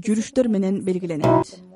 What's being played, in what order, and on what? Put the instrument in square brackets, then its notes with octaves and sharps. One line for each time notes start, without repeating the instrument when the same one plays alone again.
[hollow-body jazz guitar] B1 [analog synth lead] E4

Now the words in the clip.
жүрүштөр менен белгиленет.